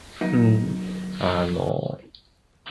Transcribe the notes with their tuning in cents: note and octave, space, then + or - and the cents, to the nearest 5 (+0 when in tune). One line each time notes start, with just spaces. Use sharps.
F#3 +0 A#3 +40 D#4 +15